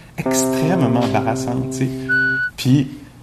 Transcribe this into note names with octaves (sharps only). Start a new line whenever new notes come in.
C3
F#6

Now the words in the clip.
extrêmement embarrassantes, tu sais. Puis